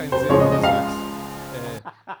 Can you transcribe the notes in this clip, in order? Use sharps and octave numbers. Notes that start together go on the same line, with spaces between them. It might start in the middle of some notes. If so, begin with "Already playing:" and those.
Already playing: F2 C3
C5
C#2 C#3 F3 G#3 C#5
D#5
D#5
F5